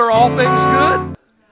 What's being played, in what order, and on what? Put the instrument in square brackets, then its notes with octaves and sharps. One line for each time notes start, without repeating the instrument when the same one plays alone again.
[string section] F2 D3 A3
[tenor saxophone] F#4